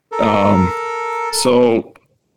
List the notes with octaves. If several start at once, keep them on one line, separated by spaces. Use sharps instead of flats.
A4 A#4